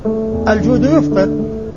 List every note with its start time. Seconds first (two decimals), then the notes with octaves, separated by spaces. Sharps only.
0.05 A3
0.32 E2
0.58 D3
0.85 D3
1.11 A3
1.39 A3